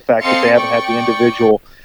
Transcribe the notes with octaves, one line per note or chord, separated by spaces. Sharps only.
C4 A4 D#5 F5 C6 C#7
D5 G5 C#6